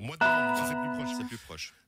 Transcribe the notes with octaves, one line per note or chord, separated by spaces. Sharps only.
B3 E5 A#5 B5 F#6 E7